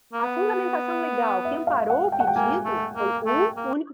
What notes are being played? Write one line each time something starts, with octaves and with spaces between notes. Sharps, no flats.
A#3
B3
E5
F5
F#5
G5
F#5
G5
A#3 G#5
A3
A#3
A3
A#3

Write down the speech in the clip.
a fundamentação legal que amparou o pedido foi um único